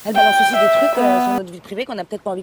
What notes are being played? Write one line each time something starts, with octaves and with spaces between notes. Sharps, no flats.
G5
E5
B3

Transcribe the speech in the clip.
Elle balance aussi des trucs euh, sur notre vie privée qu'on n'a peut-être pas envie